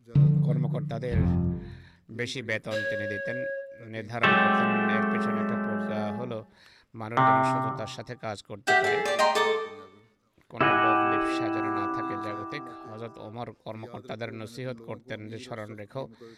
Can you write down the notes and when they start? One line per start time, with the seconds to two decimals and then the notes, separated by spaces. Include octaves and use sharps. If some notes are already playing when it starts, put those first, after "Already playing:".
0.15 D3 D#3 F3
1.11 G1 F2 A2 C3
2.71 C#5
4.23 F#3 G#3 A3 C4 G4 A4
7.17 C3
8.67 G4 E5 F#5 G5
8.84 G#4 A4
9.05 G4 D5
9.19 D#5 G5 A#5 C6
9.35 A4 D6 D#6
10.61 E4 G4 D#5 F#5 G#5